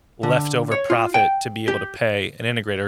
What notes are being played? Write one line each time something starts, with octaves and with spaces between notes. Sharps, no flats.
D3
C#5
F4
G5
G4